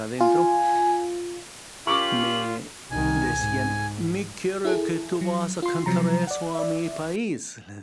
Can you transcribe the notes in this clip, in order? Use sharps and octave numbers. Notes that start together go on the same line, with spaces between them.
F4 G#5
C#4 F4 G4 A#4 C#6 D6 F#7
C2 D#3 G#5
G#2
E4 G#4 A4
F#3
F4 C6
C3 F3 F#3 A#5
D5 F#5
D5 E5